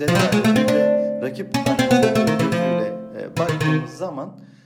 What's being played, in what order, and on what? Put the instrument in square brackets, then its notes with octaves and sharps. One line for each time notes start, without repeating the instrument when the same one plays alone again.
[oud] F3
G3
F#3
G#3
A3
C4
D4
C#4
C#4
C4
B3
A3
A3
D#3
E3
F3
E3
D#3
D#3